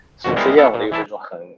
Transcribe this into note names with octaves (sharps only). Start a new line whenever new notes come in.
G#1 F2 B2 F#4
G3 G#3 B3 E4 A#4 C5
B3 E4 A4 F5
A#2
E3 E4 A5